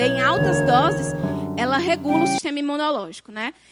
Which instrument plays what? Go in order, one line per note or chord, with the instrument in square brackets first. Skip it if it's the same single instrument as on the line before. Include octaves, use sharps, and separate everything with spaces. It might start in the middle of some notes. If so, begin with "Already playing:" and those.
Already playing: [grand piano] B1 B2 F#3 B3 E4 [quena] C#5
[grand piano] E1 D2 D3 A#3
F#2 D3 G3
[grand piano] C#3 E3 G3 C#4 E4 [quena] G5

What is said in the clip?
em altas doses, ela regula o sistema imunológico, né?